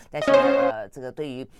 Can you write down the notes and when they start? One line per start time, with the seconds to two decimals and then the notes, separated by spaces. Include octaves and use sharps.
0.22 D#5
0.28 C#4
0.34 C5